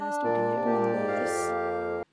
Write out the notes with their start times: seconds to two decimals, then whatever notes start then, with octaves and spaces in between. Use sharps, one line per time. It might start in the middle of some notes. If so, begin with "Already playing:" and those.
Already playing: D4
0.24 A#2 D5
0.56 C3
0.65 A#2 G4
0.94 G#2
1.08 F5
1.21 F2
1.49 A#3